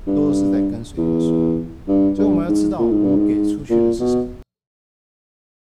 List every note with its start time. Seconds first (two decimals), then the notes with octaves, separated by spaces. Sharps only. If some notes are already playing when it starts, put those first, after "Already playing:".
0.07 G2
0.98 E2
1.88 G2
2.18 G2
2.49 G#2
2.79 A#2
2.91 G#2
3.04 G2
3.16 G#2
3.70 A#2
3.99 B2